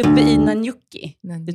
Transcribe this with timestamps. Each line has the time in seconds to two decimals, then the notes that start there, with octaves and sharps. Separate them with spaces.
0.03 D2